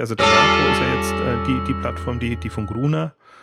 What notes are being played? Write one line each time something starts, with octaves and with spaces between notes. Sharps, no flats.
E2 G3 C#4 F4 A4 D6 E6 A#6